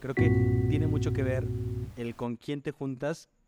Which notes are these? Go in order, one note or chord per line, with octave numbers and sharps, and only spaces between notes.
B1 G2 A#2 C4 F#4 B6